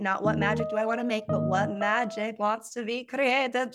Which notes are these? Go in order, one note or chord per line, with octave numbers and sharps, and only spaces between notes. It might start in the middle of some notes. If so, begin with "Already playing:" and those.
E2 D#3 A#3 D#4
A#4
D#5
G#2 D#3 A#3 D#5
E5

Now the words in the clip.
Not what magic do I want to make, but what magic wants to be created